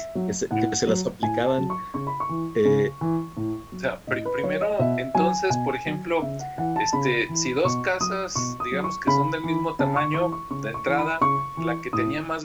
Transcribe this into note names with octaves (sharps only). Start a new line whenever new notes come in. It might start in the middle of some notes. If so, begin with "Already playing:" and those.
Already playing: E5
F#3
A2 F#5
F#3
A2 G#5
A5
F#3
C#6
C#3 C#6
B5
C#6
E3
C#3
E3
A2
F#3
A2 D#5
B4
F#3 C#5
D#5
B2 E5
F#3 G#5
B2 G#5
F#3
C#3 E5
F#5
E3 F#5
A5
C#3 B5
E3
B2 C#6
F#3 D#6
B2 C#6
D#6
F#3
C#6
C#3 B5
E3
C#3 A5
C#6
E3 C#6
C#6
C#3 C#6
C#6
E3
B5
C#3 C#6
E3
A2 D#6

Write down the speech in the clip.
que se, las aplicaban. Eh, o sea, primero, entonces, por ejemplo, este, si dos casas, digamos que son del mismo tamaño de entrada, la que tenía más